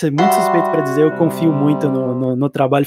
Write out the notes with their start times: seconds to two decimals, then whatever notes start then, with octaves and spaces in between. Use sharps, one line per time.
0.18 G3 F#4 E5 F#5 C6
1.10 C3 G3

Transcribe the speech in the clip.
ser muito suspeito para dizer, eu confio muito no, no, no, trabalho.